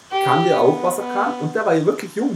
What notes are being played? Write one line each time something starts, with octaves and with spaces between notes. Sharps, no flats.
G4
B3
B3